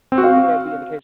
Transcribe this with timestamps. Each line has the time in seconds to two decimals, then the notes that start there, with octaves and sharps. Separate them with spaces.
0.12 C4
0.18 F#4
0.24 F5